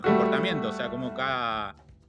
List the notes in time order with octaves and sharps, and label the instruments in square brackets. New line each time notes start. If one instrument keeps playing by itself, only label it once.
[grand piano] G3 A3 F#4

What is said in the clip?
comportamiento, o sea, cómo cada